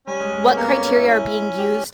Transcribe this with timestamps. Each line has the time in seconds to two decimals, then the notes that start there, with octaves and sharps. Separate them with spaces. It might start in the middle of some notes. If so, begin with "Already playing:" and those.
0.07 G3 C#4
0.20 G#3
0.33 G#3
0.46 A#3
0.57 A#3 B3
0.70 C#4
0.83 C#4
0.95 E4
1.08 C#4 E4
1.58 G4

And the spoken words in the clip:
What criteria are being used